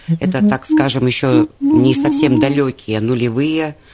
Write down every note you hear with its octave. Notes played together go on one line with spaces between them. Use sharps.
E3
F#3
G#3
D#4
D#4
C#4
D#4
C#4
D#4
C#4
D#4
C#4
D#4
C#4
D#4
C#4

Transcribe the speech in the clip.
Это, так скажем, еще не совсем далекие нулевые,